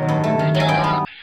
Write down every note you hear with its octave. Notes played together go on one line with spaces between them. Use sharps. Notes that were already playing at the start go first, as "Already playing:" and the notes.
Already playing: D#3 F#3
G2
A3
D#3
F#3
G#5
G2 G5
B3